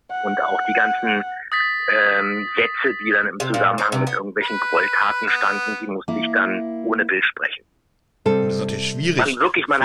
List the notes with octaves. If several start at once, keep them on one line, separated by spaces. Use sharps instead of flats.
F#5
D#6 A6 B6
C3
A#2
C4
C3
B3
B4
B3
A#3 E4
C3 G3 A4